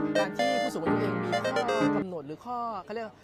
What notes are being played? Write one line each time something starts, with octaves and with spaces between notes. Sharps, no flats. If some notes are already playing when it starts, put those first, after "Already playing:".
Already playing: D#3 G#3 D4
C5 D#5
D5 F5
A#2 F3 G#3 D4 G4
D5 F5
C5 D#5
A#4 D5
G#4 C5
D3 G#3 D4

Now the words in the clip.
การที่ผู้สูงอายุเองมีข้อกำหนดหรือข้อเขาเรียก